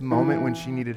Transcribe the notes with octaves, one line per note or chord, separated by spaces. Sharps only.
E3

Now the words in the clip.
moment when she needed